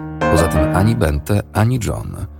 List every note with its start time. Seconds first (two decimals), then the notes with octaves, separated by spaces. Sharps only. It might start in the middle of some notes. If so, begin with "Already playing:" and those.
Already playing: D#3
0.21 D#2 C5
0.38 D5
0.55 D#3 D#5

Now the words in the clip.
Poza tym ani Bente, ani John